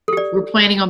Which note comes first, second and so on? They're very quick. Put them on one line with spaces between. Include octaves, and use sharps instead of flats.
A4 G4 D5